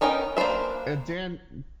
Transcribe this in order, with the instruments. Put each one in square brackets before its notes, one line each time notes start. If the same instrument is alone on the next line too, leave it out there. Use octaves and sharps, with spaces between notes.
[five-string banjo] B3 C#4 D#4 A#4 G5
A#3 D4 B4 C5 E5